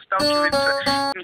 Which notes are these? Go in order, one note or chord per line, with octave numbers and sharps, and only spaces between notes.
D4
C#4
C#4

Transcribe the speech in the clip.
сталкиваются, не